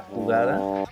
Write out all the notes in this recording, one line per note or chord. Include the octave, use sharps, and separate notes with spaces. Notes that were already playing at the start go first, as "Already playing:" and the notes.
G2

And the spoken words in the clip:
Jugada,